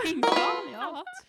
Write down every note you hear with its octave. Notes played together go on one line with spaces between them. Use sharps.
F4 F#4 A#4 B4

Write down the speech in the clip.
Hingstval, ja.